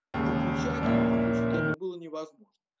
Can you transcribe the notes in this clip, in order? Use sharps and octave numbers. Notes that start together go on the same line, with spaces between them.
E1 D#2 C#3
A#1 A#2 A#3 C#4 E4
D#3